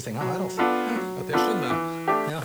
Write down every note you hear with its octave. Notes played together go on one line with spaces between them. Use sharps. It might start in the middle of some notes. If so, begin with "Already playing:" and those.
F#3
B3 D4 F4 A4
F#3
B3 D4 F4 A4
E3
A3 D4 G4